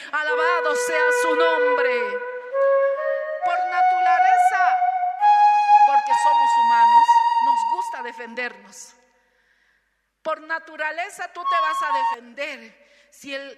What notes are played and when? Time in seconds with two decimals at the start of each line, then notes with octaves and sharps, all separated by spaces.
0.29 B4
2.52 C#5
2.97 D#5
3.41 F#5
5.20 G#5
6.09 A#5
11.44 C#6
11.89 A#5